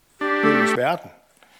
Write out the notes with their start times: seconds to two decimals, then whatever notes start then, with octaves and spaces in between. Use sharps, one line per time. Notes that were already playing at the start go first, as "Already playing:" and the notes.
0.20 D4 G4
0.43 A3